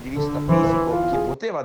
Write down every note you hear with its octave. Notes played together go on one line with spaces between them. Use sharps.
D3 A4
E3 C5
B4
F4
F4
G#4